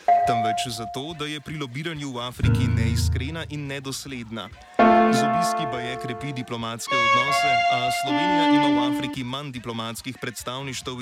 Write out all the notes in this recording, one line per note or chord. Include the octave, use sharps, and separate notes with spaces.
F5
E2 A2 C#3 A#3
A3 F4
C#5
F5
D4